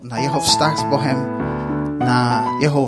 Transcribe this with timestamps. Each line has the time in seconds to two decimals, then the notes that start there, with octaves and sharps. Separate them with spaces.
0.17 E3 A5
0.33 G#5
0.48 A2 A5
0.64 B5
0.78 A2 A5
1.09 B3
1.39 D2
1.69 D3
2.00 B2 F#5
2.30 B2 A5
2.46 B5